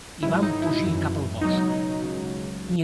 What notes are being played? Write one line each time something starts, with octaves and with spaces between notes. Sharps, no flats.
G#2 D#3 F#3 E4
D#4
E4
F#2 E3
C#2 B2 F#3 D#4
C#2 C#3 F#3